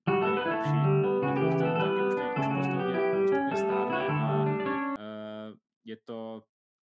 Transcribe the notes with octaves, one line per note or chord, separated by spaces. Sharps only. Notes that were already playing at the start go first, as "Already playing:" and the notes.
G3 F#4
A3 B3 A4
B3 B4
E4
A3 A4
D3
G3
B3
C#3 F#4
G4
E3
G4
A3 B3 A4
A4
G3 B3 B4
B3
D4
C#3 A3 A4
F#3 F#4
F#4
B3
G4
E4 G4
G3
C#4
G3 A3 A4
B3
E4 F#4
G4
D3 A3 A4
G3
D4
D5
C#4 D4 C#5